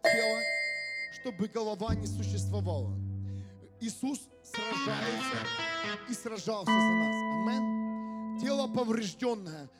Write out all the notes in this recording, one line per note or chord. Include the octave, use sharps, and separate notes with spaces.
D5 E5 A#6 C7
G2 A3
A#4
C#4
C#2
A2
C4
A2
A#4
E4
G#3
A3 B5 B6